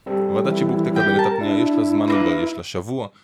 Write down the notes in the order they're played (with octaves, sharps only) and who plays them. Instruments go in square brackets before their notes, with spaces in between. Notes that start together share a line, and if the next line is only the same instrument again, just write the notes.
[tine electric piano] G3 C4 A4
[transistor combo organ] E3
[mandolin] G4 G5
[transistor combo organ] A#4 [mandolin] A5
[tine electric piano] D4 [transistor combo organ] E4
[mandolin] A#3 C4 B4